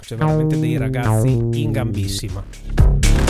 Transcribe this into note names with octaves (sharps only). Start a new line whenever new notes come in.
D#3
C3
A2
C3
A#2
A2
G2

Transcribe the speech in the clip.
C'è veramente dei ragazzi in gambissima.